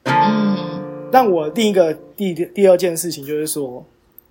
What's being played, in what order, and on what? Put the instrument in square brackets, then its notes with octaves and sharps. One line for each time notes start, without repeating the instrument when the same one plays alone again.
[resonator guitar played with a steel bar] D3 F3 F#3 A#3 D#4 C5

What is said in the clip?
嗯但我另一个第第二件事情就是说，